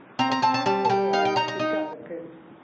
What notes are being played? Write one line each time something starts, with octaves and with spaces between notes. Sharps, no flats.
C4 A#5
A#5
C4 A5
A5
G3 A5
A5
G3 G5
D#4 F5
G5
D#4 A#5
A#5
D#4